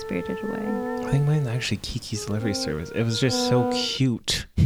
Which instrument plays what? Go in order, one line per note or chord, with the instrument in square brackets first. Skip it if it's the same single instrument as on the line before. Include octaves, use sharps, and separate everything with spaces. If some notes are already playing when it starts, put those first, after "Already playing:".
Already playing: [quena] A4
[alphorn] B3
[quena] G#4
A4
[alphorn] C4 [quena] A#4
[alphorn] B3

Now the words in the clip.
Spirited Away. I think mine's actually Kiki's Delivery Service. It was just so cute.